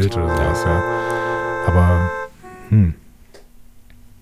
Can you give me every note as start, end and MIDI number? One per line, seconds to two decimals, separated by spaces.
0.04 1.87 46
0.27 2.23 69
0.27 2.23 72
2.43 2.67 66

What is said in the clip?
Bild oder sowas, ja. Aber, hm.